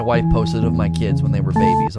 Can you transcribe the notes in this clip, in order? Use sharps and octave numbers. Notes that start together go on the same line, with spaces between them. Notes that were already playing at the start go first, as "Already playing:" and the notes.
Already playing: E2 G#5
E3
E2
C#3
A3 A5